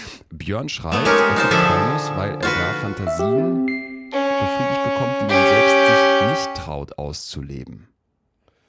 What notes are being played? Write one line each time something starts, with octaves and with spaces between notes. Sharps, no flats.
A3 B3
G#3 C#4 D#4 G4 A#4 C#5
D#4 F4 C5
D3 F3 G#4 A4 D5 E5
F4 F#4 B4
E5
G4
C4
C7
C#4
C#4 G4